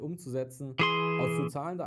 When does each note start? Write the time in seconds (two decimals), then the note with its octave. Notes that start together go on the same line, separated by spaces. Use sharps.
0.79 E3 G#4 C6